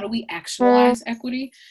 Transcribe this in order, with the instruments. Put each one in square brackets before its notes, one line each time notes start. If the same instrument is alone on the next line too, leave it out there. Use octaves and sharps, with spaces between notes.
[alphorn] B3